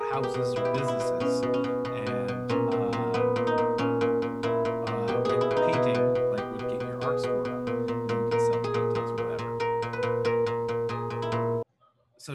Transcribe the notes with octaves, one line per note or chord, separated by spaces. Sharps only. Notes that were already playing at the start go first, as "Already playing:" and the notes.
Already playing: G#4 A#4
B2
G4
B2
B2 E4
G4
B2 E4
E4
B2
B2 C#4
B2
C#4
B2
B2
B2
B2
A#2 C#4
A#2
A#2
A#2 B3
A#2
D#4
A#2
A#2 C#4
A#2
A#2
A#2 E4
A#2
A#2
B2 G4
B2 G#4
E4
B2
D#4
B2 E4
B2
B2
B2 G4
B2
B2
B2 G#4
B2
B2
A#2
A#2
A#2
A#2 A#4
A#2
G#4
A#2
A#2 G#4
A#2
A#2
A#2 A#4
A#2
B4
A#2
A#2 A#4
A#2
A#2
A#2 G#4
A#2
E4
A#2